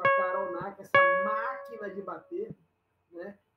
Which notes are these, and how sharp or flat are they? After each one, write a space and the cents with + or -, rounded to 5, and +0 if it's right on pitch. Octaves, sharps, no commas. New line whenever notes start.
C#5 -15
C#5 +10